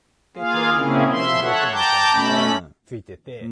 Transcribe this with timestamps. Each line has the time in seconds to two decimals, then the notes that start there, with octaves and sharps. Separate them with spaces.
0.37 A#3 F4 G#4 F5
0.75 C#3 A#3 C4 C#4 E4 G#4
1.11 F3 E5 C6
1.42 A4 C#5 E5 F#5
1.72 G5 A5 A#5 D6 G6
2.13 A3 C#4 B5